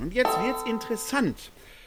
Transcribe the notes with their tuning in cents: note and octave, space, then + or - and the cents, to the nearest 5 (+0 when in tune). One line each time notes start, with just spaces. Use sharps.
C4 -45 A4 +20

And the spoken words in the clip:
Und jetzt wird es interessant.